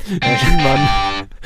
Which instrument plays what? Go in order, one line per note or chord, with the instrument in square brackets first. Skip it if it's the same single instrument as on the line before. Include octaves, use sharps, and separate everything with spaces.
[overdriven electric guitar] C4 [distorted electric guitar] G5
[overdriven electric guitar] B3 C4
G2 D5